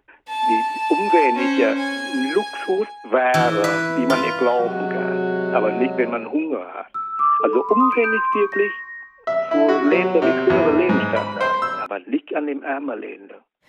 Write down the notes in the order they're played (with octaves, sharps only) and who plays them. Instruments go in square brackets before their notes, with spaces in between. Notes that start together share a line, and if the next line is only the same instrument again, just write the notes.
[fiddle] A5
C#4 C5
G#5
[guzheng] E3
B4
F4
[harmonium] C3 F#3 G#3 [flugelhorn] F#4
[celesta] E6
D6
A4
B5
C6
D#6
D7
G6
C6
C#6
A#6
[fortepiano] E5
E4
F#4
F#3
C3
E2
G#2
B5
C5
E6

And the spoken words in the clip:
die Umwelt ist ja ein Luxusware, die man erlauben kann, aber nicht, wenn man Hunger hat. Also Umwelt ist wirklich für Länder mit höheren Lebensstandards, aber nicht an den armen Ländern.